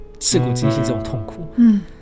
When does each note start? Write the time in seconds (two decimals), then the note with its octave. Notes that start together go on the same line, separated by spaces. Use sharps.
0.32 B2
0.62 A2